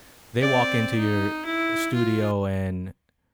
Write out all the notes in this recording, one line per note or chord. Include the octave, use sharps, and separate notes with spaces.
C4 D5
D#4
E4
F4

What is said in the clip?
They walk into your studio and